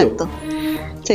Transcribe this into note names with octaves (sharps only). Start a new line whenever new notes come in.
D#4